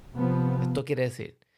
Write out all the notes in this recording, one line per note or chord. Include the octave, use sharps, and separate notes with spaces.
C3 F3 B3